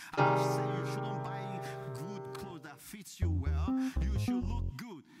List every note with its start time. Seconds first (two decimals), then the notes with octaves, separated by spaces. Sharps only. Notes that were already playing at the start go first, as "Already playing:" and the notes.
0.17 C3 D#3 G3 G#4 G5 F6
3.22 F2
3.46 D#2
3.68 C4
3.96 C2
4.15 G#2
4.28 B3
4.42 F1